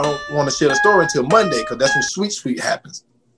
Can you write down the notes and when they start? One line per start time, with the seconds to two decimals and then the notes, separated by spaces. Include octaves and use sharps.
0.04 D5
0.70 G#5
1.30 D#5
1.86 G#5